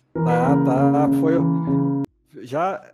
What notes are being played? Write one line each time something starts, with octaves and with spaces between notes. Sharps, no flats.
E3 A#4
B4
C#3 A#3 A#4
C#3
C#3
E3
C#3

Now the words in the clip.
Tá, tá. Foi. Já,